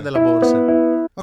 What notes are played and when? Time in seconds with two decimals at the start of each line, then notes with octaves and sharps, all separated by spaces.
0.15 E4
0.42 B3
0.68 E4